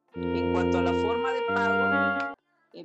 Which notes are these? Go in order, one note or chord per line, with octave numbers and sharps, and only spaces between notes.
F2 A#4
G2 F5
C#4